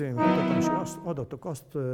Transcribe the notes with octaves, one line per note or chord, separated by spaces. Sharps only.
D#3 F#3 B3 D#4 E4
D#4